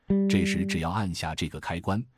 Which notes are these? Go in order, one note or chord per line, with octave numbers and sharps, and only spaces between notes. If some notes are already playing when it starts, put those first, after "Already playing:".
G3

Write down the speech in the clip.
这时只要按下这个开关，